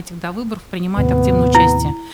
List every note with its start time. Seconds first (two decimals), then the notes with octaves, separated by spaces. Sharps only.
0.97 D#2 A2 C3 B3
1.55 E4